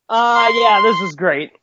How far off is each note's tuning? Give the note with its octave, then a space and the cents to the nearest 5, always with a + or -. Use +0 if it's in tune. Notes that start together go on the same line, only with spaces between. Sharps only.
C6 -5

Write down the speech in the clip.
Uh, yeah, this was great.